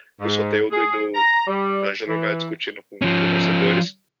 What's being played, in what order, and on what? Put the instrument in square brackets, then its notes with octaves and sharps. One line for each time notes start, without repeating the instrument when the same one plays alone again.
[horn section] G#2
G#4
A#5
G3
E3
[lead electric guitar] F3 C#4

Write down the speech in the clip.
do Soteudo e do Ângelo né, discutindo com, com torcedores.